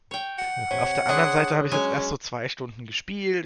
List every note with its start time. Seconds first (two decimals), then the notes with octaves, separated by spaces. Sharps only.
0.11 C#5 G5
0.38 F#5
0.71 C3 C#5
1.09 G#3 D4 C#5 D#6 F#6
1.72 F#3 G#3 C#4 G#5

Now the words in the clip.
Auf der anderen Seite habe ich jetzt erst so zwei Stunden gespielt.